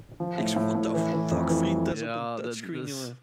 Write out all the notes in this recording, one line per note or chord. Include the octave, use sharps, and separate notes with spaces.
F3
A2
A2
A2
E3
E3
F2
E3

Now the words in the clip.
Ik zo, what the fuck, vriend? Dat is ja, op een dat touchscreen, is- jongen.